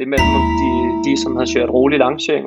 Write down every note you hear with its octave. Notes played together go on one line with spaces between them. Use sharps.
D#2 G#3 E4 A#5 B6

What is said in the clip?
imellem de, de som havde kørt rolig langsøring,